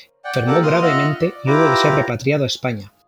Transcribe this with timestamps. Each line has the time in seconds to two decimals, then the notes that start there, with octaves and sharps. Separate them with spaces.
0.25 D5 F#5 G5
0.47 A#3 G4 A4 A#4 F#5 D6
0.63 A#3 F4 C6 D#6 F6
0.82 F4 D#5 E5 F#5 F6
1.21 D5
1.47 E4 F4 G4 B4 A#5 D6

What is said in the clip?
enfermó gravemente y hubo de ser repatriado a España.